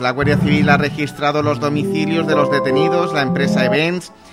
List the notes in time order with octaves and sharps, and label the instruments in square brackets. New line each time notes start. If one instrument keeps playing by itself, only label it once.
[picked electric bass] B2 D#3 F#3 G3
[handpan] A#2
G3
E4
C5
G4
F3
G#3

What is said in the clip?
La Guardia Civil ha registrado los domicilios de los detenidos, la empresa Events,